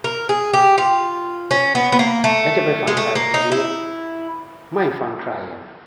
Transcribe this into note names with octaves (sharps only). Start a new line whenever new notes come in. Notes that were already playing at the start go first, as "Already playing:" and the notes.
A#4
G#4
G4
F4
C#4
B3
B3
A#3
A3
G#3
A3
A#3
D#4
E4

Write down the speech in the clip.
แล้วจะไปฟังใครแบบนี้ไม่ฟังใคร